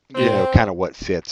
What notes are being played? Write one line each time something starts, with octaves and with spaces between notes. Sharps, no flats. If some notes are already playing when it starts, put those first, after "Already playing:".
C4